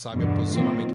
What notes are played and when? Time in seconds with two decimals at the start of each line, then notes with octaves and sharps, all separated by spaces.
0.13 E2 G2 B2 D3
0.53 B2 D#3 F#3 A#3 C4 F4